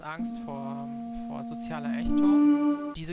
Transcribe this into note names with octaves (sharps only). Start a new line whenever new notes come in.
A#3
D4